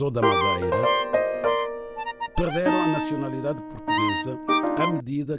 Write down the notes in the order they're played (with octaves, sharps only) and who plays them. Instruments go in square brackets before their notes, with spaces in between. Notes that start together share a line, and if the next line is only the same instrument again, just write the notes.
[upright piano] G4 A#4 [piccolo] C6
[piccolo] D6
C6
[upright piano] A#4
C5
[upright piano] A#4 D5 [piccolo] C6
[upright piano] C5 D#5
[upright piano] A#4 D5 [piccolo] C6
[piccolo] A5
A#5
A#5
A5
F5
G5
[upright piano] D#4 [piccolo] A5
[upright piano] D#4 [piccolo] A#5
[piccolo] C6
A#5
[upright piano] D#4 G4 [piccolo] D6
[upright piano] D4 F4
[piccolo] C6